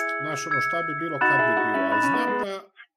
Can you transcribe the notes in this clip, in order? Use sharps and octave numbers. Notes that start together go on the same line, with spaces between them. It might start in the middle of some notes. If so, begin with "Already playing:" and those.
Already playing: E4 G#4 E6 G#6 C#7
E6 G#6 C#7
D#4 F#4 B5 F#6 A6 E7
E4 G#4
D#4 F#4
C#4 E4
D#4 B5 F#6 A6 E7
C#4
B3 D#4
G#3 B3